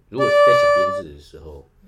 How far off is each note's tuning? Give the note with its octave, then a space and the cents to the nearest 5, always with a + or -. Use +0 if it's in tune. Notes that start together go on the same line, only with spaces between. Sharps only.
D5 -15